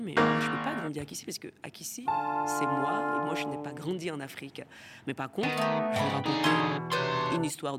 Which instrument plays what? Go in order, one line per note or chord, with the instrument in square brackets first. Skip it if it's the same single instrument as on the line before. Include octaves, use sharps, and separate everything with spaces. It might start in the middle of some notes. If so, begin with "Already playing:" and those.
[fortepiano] G#1 A#3
[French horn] D3 [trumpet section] F4 [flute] G#5 [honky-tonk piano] A5
[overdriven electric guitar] D#3 [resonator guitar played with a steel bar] B3
[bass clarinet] A3 [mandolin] D#4 G4
[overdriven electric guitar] G#2 C#3 [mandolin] G5 B5
[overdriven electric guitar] D3 G#4 [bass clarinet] D#4
[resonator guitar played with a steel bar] E2 B2 [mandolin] C#5 C6
[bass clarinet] C3 [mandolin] D4 B4 G6 [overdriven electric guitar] C#5 C6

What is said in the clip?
mais moi je peux pas agrandir Akissi parce que Akissi c'est moi et moi je n'ai pas grandi en Afrique. Mais par contre, je vous raconter une histoire